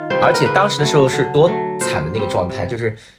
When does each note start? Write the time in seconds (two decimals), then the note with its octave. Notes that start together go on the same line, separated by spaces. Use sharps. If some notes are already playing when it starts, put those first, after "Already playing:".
Already playing: D#3 F4
0.10 G3 C4 C5
0.22 B4
0.34 A#4
0.45 C#3 B4
0.78 F#3 A3
1.13 D3
1.47 F#3 A3
1.81 A#2 C5
2.15 G3 C4
2.49 C3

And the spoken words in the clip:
而且当时的时候是多惨的那个状态，就是。